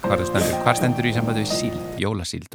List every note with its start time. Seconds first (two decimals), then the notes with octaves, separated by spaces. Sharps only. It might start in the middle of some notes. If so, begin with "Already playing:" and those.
0.04 A#1 A#2 F3 C5
0.41 A#1 A#2 F3 D#5
0.53 G5
0.66 G5
0.77 G#1 G#2 D#3
1.14 G#1 G#2 D#3
1.50 C2 A#2 F3 D#5